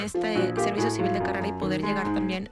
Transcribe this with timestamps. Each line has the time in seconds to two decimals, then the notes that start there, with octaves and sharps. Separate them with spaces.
0.14 F3 F4
0.35 A#1 F#4
0.57 A#3 F4 G4
0.77 A2 F#4 G#4
0.99 F#3 F4
1.20 F#2
1.40 F#2
1.62 D#3
1.83 G#3
2.04 G#2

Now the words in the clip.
este servicio civil de carrera y poder llegar también